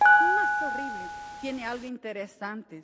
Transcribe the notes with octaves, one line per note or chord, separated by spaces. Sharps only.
G#5 F#6